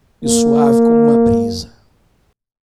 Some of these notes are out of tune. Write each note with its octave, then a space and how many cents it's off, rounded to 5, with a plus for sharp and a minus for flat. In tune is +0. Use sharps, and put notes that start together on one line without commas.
A#3 -10